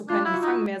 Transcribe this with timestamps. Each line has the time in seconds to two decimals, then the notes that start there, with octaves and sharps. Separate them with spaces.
0.09 D4 F4
0.25 E4
0.34 F#4
0.43 D#4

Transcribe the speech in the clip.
du keinen Empfang mehr,